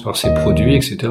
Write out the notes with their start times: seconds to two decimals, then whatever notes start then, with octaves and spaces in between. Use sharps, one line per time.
0.24 D#2 D#5
0.49 D#2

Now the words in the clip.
par ses produits, etc.